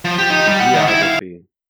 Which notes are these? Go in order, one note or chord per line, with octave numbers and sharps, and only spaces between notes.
F3
G4
D#4
G3
F#5
D#3
E4
F5